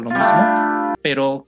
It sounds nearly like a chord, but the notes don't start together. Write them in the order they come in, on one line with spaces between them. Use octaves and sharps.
F4 G3 A3 D4